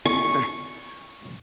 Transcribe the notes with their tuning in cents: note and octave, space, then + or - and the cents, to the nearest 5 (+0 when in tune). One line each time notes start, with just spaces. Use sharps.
C#6 -5